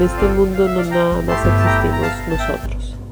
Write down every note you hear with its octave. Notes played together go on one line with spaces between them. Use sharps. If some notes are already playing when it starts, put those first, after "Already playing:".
Already playing: C4 F4 A4
D5 F5
F5
E5
D5 F5
G5 A#5
A3 E4 G4 A5 C6
A5
G5 A#5
A#5
F5 A5
A5
E5 G5